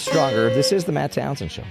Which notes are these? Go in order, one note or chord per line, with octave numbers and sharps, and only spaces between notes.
C#4 C5